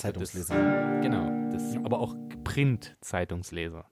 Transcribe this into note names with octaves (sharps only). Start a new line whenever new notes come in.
A#2 D3 G3 A#4